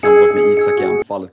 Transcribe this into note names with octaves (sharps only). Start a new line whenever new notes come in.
G#4 E6 G#6 C#7
G#4
G#4 E6 G#6 C#7
F#4
G#4